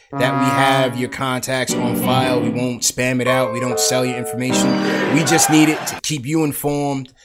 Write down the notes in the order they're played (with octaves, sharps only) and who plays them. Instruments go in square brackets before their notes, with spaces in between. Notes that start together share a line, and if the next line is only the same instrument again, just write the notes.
[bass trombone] C#3
[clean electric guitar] F#3 A#3 D4 G4 B4
G2 B2 C4 C5 F#5 B5
D#3 C4 D4 F#4 G#4 B4
[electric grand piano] C5 C6 C#6
A4 D#5 F#5
C3 D#3 G3 A#3 C4 D#4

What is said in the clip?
that we have your contacts on file. We won't spam it out. We don't sell your information. We just need it to keep you informed